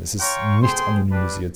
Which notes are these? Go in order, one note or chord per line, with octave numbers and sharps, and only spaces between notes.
C#5 F5 G5 A#5 C6 C#6
G#4 A4 C5 G5 C6
G3 D4 B4